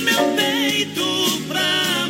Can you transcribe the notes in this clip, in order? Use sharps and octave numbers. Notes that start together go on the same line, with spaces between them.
D4 F#4 C#5 D5 F5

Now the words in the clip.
meu peito pra